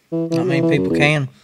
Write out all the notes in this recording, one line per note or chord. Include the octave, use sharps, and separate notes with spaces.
E3
E3
F#3
E3
E3
F#2
E2